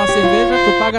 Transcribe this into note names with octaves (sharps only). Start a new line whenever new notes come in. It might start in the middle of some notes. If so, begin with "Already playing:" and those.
Already playing: C#5
G4
F4
C5